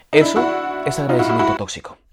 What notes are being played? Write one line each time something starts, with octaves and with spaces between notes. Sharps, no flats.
D#4
D4 E4
E4 F#4
D#4 F4
E4 F#4
E4 F#4
E4 F#4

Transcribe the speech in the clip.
Eso es agradecimiento tóxico.